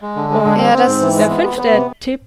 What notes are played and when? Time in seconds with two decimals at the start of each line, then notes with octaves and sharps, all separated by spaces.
0.02 G#3
0.16 D3
0.30 G#3
0.44 D3
0.58 C4
0.73 C4
0.87 G#2
1.01 E3
1.16 G#3
1.30 B3
1.44 B3
1.58 B3
1.73 C3